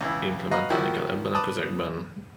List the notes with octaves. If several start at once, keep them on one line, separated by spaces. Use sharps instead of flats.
C#2 E3 E4
F#4 B4 D#5 F5 A#5
D#3 F3 E4 F#4 G4
B4 A5 D6 D#6